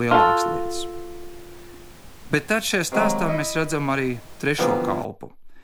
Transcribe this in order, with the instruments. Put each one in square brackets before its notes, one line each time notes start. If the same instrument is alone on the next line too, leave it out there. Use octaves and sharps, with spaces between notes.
[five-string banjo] F4 F#4 A4
[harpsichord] C3 D#3 F#3 G#3 A#3
E4 D#5
A#2 D3 E3 F3 G3 B3